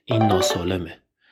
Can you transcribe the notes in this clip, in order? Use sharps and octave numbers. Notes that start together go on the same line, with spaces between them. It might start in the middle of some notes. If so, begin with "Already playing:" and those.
E5
G5
F#4
D5
A4